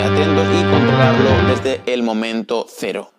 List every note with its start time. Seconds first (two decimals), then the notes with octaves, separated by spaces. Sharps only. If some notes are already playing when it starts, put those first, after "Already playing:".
Already playing: G2
0.73 A#2
0.88 C3
1.03 A#2
1.18 G#2
1.28 F2
1.39 G2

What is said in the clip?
atentos y controlarlo desde el momento cero.